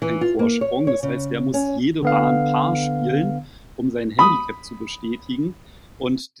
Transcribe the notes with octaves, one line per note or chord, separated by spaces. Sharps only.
E3
F4
A#3
C#5
C#5
C#3
C#4
D3 B3 F5
B5 D#6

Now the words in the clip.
keinen Vorsprung. Das heißt, der muss jede Bahn Paar spielen, um sein Handicap zu bestätigen. Und